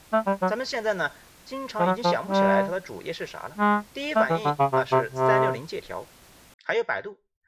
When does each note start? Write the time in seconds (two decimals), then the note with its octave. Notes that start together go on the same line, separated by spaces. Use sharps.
0.13 A3
0.27 G3
0.42 F#3
1.80 F3
1.86 F#3
2.04 F3
2.24 G3
3.58 G#3
4.16 A3
4.30 E3
4.45 D3
4.60 C#3
4.73 C3
4.92 C3
5.12 C3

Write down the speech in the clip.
咱们现在呢，经常已经想不起来它的主业是啥了。第一反应啊是三六零借条，还有百度。